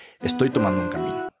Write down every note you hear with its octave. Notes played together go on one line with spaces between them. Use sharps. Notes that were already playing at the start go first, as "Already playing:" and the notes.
B3
D4 C5
E4 F#4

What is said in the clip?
estoy tomando un camino.